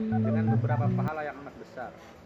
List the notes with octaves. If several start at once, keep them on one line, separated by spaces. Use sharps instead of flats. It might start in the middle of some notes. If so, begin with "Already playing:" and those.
Already playing: A3
A2 F#5
E5
D5
B2 G5
A5
F#3